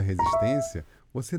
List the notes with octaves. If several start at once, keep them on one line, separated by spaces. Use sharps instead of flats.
A#5
C#6
E5